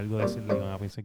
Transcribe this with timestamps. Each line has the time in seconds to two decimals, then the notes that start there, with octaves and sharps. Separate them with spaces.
0.20 C2 A#2 G3
0.50 A2 G3 C4